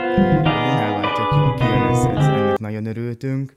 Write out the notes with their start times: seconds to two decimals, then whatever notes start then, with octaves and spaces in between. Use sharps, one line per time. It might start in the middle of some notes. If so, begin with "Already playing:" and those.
Already playing: B3 F4 C5
0.17 G3
0.32 D#3
0.46 D#3 B3 D#4 G#4 D5 F5
1.04 D4 G#4 B4 D5
1.31 D3
1.46 C3
1.60 C3 D#3 B3 F4 B4 D#5
1.75 C3
1.89 B2
2.03 C3
2.17 D3 G#3 C4 G4